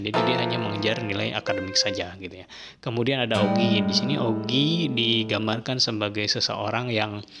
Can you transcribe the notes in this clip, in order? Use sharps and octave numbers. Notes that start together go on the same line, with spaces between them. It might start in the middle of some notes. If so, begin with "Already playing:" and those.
E3 F3 A#3 A4
C5
A2 G3 G#3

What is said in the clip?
Jadi dia hanya mengejar nilai akademik saja gitu ya. Kemudian ada Ogi. Di sini Ogi digambarkan sebagai seseorang yang